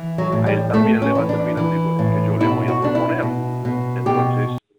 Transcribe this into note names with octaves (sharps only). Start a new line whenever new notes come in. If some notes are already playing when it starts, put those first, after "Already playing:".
Already playing: E3
F#3
A2
G3
A2 A3
C#4
E3
D4
E3
A2
B2 E4
F#4
B2 D4
E4
B2
B2
B2 G4